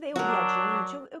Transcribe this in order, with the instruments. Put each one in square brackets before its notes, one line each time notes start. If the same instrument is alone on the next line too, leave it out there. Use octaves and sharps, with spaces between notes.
[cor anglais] F#3 [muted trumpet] D4 [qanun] F#4 A#4